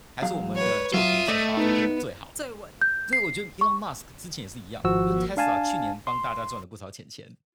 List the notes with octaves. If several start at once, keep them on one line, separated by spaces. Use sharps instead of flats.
E2 F#3 F5
B4 C#5
F#3 F4 E5 D#6
A3 D5 D#5
B3 D#4
G6
C7
C#6
G#1 F3 F#4 E6
D4 F5 G#5 A5
C6